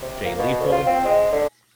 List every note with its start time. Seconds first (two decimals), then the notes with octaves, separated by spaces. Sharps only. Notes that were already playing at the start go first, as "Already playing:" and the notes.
0.02 C3
0.25 A#3
0.39 B2
0.60 D2
0.72 F4
0.87 C4
1.05 G#3
1.32 D3